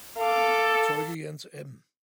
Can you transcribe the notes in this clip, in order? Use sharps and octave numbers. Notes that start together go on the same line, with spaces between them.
A4 F5 D6